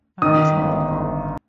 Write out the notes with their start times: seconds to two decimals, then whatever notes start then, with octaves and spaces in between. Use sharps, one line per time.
0.22 D#3 D#6
0.57 G1
0.91 G1